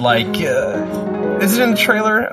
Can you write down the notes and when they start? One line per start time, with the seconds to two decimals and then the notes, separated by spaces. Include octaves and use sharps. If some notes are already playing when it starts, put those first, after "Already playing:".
0.09 G#2 F#4
0.26 G#3
0.41 G#2
0.58 G#3
0.74 F#2 D#4
0.91 D#3 G#3
1.06 F#2 F#4
1.14 G#4
1.23 D#3 G#3 B4
1.30 C#5
1.38 B2
1.55 G#3
1.70 B2 D#5
1.87 G#3